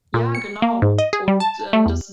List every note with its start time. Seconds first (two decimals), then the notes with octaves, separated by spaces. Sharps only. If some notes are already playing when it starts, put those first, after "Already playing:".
0.14 A#2
0.35 C#7
0.62 A#3
0.82 G#2
0.98 D#5
1.13 G#4
1.28 G3
1.40 A5
1.73 A3
1.86 E2